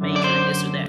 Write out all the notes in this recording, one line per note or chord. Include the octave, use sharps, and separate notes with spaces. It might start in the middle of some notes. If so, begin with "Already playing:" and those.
Already playing: F#2 D3
D5
C5